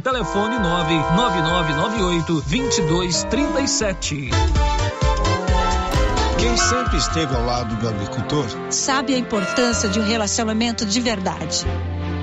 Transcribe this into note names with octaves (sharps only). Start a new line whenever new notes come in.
E4 A#4 C5 G5
C#3 A#4
G3 D#4
D#4 E4
C#4
C5
F#3 G#3
E5
G#2 C4 B4
B3
F5 C#6 D#6 E6 F#6 G6
E4 C#5 D#5 E5 F6
G#3 D4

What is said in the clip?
Telefone 99998 2237. Quem sempre esteve ao lado do agricultor sabe a importância de um relacionamento de verdade.